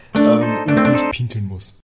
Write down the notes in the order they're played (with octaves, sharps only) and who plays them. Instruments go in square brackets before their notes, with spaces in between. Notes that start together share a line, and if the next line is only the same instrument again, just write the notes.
[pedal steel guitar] A3 [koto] D4
[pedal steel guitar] D#4 A4 C5
[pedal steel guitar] A3 [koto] D4
[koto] C4
D4
[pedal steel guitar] D#4 A4 C5